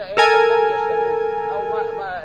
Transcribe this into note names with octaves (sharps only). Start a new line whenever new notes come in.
A4 A#4 G#5